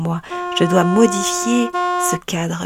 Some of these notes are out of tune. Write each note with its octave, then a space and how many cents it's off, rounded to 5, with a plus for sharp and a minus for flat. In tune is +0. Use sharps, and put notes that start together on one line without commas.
F4 +30
F4 +40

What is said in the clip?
moi. Je dois modifier ce cadre,